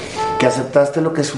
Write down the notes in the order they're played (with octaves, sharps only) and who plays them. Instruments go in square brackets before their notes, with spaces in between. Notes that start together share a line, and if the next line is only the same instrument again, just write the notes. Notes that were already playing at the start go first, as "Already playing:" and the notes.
[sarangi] A4